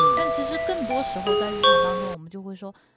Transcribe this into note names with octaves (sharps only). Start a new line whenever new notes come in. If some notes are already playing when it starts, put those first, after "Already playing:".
Already playing: B4 D6
E5
E5
G5
G#4
C5 C#6